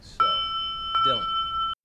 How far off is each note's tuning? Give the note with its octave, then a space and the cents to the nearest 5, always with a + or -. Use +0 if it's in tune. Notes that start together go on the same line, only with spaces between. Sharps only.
E6 +15
E6 +20